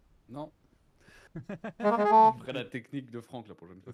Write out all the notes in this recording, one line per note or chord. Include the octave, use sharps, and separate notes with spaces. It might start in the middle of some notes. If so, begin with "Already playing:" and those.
G#3
A#3
G#3
G#4
A3